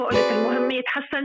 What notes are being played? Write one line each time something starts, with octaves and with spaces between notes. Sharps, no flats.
C4 F#4 G#4 B4 D5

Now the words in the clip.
قلت المهم يتحسن